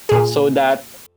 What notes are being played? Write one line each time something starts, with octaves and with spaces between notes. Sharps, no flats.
A#2 G#4